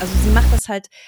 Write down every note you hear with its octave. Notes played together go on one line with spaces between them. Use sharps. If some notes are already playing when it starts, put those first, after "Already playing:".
B1